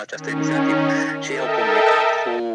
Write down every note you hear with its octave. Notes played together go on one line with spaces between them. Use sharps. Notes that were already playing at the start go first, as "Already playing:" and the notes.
D#3 C#4
A4 A#4 D#5 E5 G5 A5